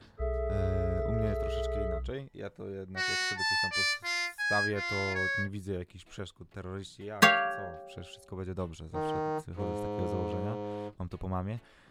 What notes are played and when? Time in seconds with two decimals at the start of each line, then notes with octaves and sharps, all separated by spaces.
0.19 B1 G#4 A4 E5
2.97 F#4
3.37 A5
3.71 D5
4.04 F4
4.39 G#5
4.74 F4
5.14 C#5
7.22 G4 C#5 F5
8.93 D#3
9.57 G#2